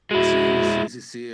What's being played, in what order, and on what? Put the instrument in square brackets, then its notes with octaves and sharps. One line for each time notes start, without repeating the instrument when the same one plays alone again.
[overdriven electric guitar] G#3 E4 [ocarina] F#4